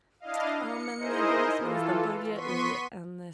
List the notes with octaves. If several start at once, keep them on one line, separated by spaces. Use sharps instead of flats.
D4 E4 D#5 F5
C#7
D#4 E4 G#4 A#4 C5 D#5
E3 F4 A4
B3 C6 C#6 B6 D#7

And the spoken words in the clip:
Ja men då måste man nästan börja i en